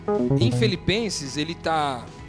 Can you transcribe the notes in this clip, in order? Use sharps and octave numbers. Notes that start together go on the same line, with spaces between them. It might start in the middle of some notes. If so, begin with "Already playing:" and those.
G#3
B2
C#3
A#2
B2